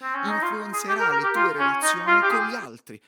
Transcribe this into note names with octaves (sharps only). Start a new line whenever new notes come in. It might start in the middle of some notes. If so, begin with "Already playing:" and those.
C4
C#4
D#4
F4
G#4
G4
A#4
A#4
G4
F4
C#4
D#4
F4
G4
G#4